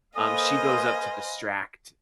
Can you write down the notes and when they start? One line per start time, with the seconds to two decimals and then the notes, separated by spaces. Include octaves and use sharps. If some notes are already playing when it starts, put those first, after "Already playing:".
0.17 A#3 A4 B4 C5 D#5 F5 G#5 D#6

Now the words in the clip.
um she goes up to distract